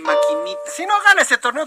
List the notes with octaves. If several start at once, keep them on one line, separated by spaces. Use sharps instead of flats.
A#4 D5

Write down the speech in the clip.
maquinita. Si no gana este torneo